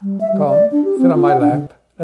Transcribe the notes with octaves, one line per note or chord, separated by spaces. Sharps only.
G3
E5
G3
D5
D4
G4
C4
F4
F#5
D4
D3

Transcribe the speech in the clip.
come, sit on my lap.